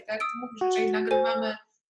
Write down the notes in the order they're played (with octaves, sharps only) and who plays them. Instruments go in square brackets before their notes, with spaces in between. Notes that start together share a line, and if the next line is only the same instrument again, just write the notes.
[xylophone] D#6 E6 D7
[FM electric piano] F#4
[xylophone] C5 G#5 D#7